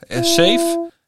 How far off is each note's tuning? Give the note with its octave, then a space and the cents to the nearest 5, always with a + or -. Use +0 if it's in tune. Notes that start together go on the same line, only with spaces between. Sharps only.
E4 +40